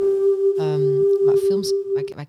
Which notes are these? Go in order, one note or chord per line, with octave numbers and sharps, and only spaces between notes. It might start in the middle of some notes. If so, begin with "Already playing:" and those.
Already playing: G4
G4